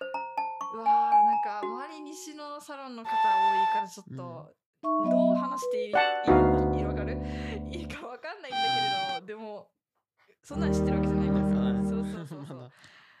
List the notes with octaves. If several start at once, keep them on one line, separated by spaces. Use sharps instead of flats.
C5
A#5
A5
C#6
G#5
G#5
A#5
F#4
A5
D#4 E5 C#6
F#3 B3 D#5 E5
C6
B4
D5 F#5 A5
D2 B3 D#4 F#4 F5
G5
D#2 D#3 G3